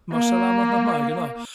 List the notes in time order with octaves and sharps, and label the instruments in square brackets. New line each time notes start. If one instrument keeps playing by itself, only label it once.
[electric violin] A#3